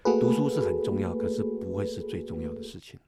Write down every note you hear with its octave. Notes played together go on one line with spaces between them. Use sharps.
A3 A#3 F#4 G#4 A4 B4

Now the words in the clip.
读书是很重要，可是不会是最重要的事情。